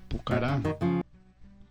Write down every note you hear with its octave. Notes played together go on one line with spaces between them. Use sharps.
B2
C#3
B2 D#3
C#3 F3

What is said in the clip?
Pucará